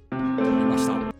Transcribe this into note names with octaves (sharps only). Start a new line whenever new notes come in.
C3
A3 C4
C3
A3 C4